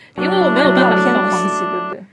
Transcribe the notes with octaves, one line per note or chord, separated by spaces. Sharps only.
F#3 D4
E4
F#3
A3